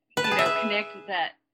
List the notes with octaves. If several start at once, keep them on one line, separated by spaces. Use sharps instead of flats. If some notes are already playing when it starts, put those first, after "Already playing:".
B4
A5
G#4
E5
B4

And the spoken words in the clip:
you know, connect that